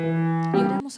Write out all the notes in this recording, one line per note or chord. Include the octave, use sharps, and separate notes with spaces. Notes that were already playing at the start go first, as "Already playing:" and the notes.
Already playing: E3
G3